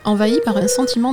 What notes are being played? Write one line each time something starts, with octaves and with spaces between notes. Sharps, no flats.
B4
A#4
C5
B4